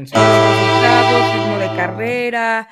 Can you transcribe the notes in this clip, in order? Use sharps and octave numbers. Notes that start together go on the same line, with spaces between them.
A2 E4 G4